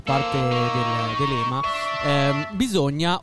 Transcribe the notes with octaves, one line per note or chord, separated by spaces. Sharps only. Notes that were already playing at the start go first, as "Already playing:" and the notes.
A#3 A4 C5 E6
D#4 A#4 C#6
D5 E5 A5